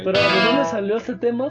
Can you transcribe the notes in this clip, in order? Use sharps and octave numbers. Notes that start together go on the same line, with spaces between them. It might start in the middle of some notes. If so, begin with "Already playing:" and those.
E3 B3
A#3